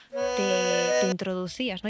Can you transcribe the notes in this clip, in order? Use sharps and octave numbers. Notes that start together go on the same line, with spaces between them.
B3 C#5
C#5
C#5
D5
D#5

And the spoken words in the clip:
te, te introducías ¿no?